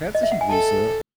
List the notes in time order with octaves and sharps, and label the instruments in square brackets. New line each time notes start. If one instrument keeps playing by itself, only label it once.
[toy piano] D#5
E5
F#5
G#5
[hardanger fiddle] A4 [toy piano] A5